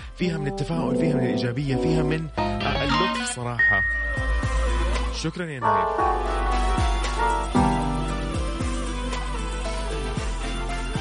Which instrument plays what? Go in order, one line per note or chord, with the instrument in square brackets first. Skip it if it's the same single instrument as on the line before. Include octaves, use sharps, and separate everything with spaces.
[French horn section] G3
C3 F#3 A3 B3
B3 C#4 D#4 F#4
[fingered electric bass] G#2 [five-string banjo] F3 D#4
[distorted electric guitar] G3 G4
[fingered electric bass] G1 [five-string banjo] C#4 [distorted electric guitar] C#5
[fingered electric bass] A#3 [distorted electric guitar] D#5 A#5 [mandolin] C6 D#6 F6
[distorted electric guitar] B4 F#5
[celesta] A#6
[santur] G#3 A3 A#4 D5
F4 F#4 G#4 G5
F#4
A4 A#4 D5
[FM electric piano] C3 D#3 B3 [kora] G3 A#3 D4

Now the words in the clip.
فيها من التفاؤل فيها من الإيجابية فيها من اللطف صراحة. شكرا يا نايف.